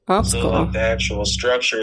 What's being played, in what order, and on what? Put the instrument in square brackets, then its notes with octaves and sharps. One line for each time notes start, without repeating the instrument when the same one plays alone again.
[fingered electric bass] C2 G2 A#2 F#3